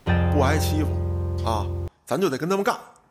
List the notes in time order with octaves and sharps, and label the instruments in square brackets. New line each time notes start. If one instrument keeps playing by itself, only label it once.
[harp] C2 F2 G#4 G5 A6 E7